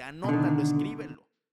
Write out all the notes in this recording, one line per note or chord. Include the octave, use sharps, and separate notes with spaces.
B2 D3 D#3